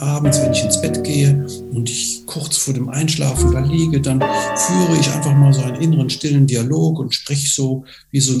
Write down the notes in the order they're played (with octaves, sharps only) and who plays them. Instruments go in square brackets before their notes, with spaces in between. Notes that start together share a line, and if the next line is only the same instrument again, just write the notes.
[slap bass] F#2 C3 G3 [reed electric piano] D4 D5 D#5
[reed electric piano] A#3 F#4
[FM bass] D#2 [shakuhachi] F4
[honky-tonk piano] A#1 G#3 C#5 D5 A5 A6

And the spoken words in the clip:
abends, wenn ich ins Bett gehe und ich kurz vor dem Einschlafen da liege, dann führe ich einfach mal so einen inneren stillen Dialog und spreche so wie so ein